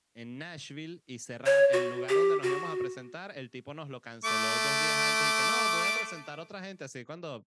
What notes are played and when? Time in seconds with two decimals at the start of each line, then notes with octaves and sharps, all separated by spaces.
1.46 C#5
1.73 F#4
2.09 G4
2.43 F#4
4.25 A3 D6